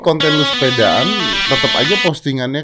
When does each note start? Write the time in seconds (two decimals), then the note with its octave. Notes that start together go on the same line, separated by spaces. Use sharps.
0.21 C#4
0.53 B3
1.20 A3
1.33 G3
1.45 A3
1.85 B3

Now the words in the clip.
konten lu sepedaan tetap aja postingannya